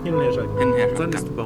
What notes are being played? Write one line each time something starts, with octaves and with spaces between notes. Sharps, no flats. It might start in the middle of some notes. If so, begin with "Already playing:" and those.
Already playing: G#1 G#2
G#1 B4
G#2
E1 B4
E1
D3
F#3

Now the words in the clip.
Hin und her schalten. hin und kann. her Und schalten solltest du kann.